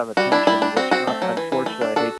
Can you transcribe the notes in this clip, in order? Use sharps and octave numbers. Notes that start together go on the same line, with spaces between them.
G3 F#4
D4 E4
G3 E4
D4
C4 F#4
C4 F#4
A3
F#3
E3
E3
A3
D4
D4 F#4 A4